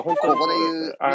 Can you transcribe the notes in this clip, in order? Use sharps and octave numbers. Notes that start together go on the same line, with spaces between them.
A5
D5
D#5
D#6
C6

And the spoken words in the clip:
本当にここで言う、ね、